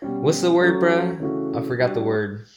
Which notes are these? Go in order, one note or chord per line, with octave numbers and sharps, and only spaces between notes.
B2 G3 C#4
F#3 A3 C#4 F#4
C#3 E3 A3 C#4 F#4
G3 D4 F#4